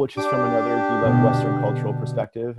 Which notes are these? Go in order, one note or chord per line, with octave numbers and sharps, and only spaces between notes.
D4 G4 D6
B2 D3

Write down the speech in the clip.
which is from another, he like Western cultural perspective.